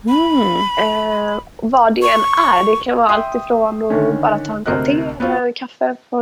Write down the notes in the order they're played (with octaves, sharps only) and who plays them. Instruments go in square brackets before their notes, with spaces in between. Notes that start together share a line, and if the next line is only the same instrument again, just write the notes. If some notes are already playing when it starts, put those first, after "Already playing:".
[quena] B5
C#6
[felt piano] E5 G5 C6 D#6
D3 D#3 C#4
D2 C3 A#4 C5 D#5 F#6
B3 C4 F4 F#4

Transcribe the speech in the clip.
Mm. Eh, vad det än är. Det kan vara allt ifrån att bara ta en kopp te eller en kaffe på